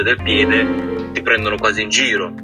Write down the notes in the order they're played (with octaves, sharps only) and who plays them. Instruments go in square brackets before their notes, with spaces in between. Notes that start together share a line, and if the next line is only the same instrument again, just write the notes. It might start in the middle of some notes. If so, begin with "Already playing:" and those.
[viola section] F3 C4 C#4 A4 A#4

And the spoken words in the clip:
del piede, ti prendono quasi in giro.